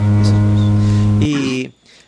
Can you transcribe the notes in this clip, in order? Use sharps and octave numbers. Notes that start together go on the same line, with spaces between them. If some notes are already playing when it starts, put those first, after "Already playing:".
Already playing: G#2